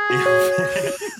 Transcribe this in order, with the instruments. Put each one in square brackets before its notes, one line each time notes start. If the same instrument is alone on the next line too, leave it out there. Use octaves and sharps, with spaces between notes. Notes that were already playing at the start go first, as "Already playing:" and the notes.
Already playing: [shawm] G#4
[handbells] F#4
C#5